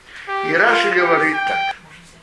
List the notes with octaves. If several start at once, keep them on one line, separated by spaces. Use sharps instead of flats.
G4
F4
G4
G5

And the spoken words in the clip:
И Раши говорит так.